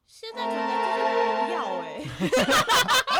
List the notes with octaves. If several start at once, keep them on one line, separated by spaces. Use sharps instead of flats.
A3 C4 A#4 A5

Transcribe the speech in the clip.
现在可能就是不要哎。